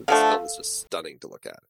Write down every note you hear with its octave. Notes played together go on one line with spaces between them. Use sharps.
D3 F3 A3 F5